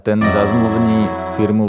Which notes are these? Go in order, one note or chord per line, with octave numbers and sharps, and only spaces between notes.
F2 F#3 E4 D5 D#5